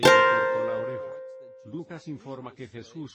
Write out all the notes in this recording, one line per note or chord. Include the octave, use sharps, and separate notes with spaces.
A#4 C5 A5